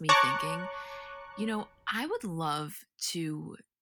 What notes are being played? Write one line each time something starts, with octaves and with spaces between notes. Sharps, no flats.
C#5 A5 A#5 C#6 D6 F#6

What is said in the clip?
me thinking, you know, I would love to